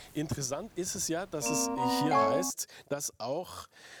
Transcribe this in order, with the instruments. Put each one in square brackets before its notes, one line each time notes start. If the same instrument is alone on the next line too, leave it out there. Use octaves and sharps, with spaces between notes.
[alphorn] A#3 [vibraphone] C4 D5
[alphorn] B3 [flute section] A#5
[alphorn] A3 [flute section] C#5 [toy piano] F#5 G#5 C#6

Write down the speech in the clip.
Interessant ist es ja, dass es hier heißt, dass auch